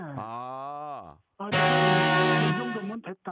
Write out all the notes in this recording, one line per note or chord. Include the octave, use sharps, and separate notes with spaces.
D#2 F#3 A#3 F#4 G4